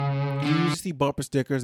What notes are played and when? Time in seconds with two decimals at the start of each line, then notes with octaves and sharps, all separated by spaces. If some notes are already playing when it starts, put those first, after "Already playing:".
Already playing: C#3
0.42 D3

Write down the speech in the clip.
you usually see bumper stickers.